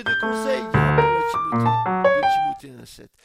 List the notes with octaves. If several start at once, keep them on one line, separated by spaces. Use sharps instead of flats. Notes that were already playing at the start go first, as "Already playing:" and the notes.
G6
A3
D2
A#4
D6
A#2
A5
F#3
C#5
G5